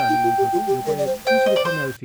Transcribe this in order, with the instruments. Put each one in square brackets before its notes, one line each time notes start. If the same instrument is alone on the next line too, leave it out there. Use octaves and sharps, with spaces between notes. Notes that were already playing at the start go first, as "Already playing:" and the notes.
Already playing: [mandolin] G5
[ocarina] D#4
F4
G4
F4
G4
A#4
D5
C5
[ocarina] C5 [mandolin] G5
[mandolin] D#5
D5
C5